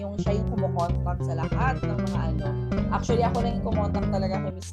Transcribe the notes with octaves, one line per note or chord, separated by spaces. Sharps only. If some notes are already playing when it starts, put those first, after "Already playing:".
F3
C2 F#3
C3
C2
C3
F3
B1 E3
D3
D#3
B2 E3
G3
B1
B2
G3
F#1 G#3
F2 D3 G3
F#3
F#1 G3
F2 D3
G3
G#1 G#3
D3